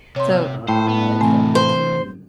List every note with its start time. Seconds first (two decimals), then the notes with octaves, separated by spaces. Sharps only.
0.16 C3 C#5 C6
0.68 A2 C5 G5
0.88 B3
1.21 C3 E3 A3 C4 G#5
1.55 C5